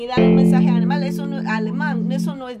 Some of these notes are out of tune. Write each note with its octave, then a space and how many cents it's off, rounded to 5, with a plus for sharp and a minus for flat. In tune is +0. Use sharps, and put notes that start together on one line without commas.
F3 +0 A3 +0